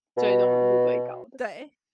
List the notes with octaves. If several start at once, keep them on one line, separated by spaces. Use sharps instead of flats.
B2